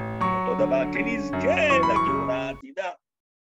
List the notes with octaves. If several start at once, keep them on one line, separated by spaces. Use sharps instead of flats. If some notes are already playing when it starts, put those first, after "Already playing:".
Already playing: A1
F#3 C#6
D3
C#4
F#2
E3 C#6
B5
C#6
C#3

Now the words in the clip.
אותו דבר כן נזכה לגאולה העתידה.